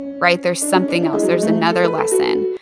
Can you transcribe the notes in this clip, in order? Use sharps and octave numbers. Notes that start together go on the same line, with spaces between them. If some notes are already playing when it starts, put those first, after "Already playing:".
Already playing: C#4
D4
C#4
D4
E4
G#3
F#3
G#3
A3
A4
B4
A4
F#4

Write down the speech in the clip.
right there's something else there's another lesson